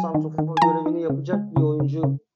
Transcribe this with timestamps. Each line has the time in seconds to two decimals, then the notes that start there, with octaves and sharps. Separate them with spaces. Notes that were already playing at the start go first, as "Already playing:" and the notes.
Already playing: F#3 G#5
0.14 D#3
0.38 D#3
0.57 G#5
0.62 F3 A#5
0.86 D#4
1.09 C#3
1.33 G#3
1.56 C#3
1.80 C#3
2.03 C#3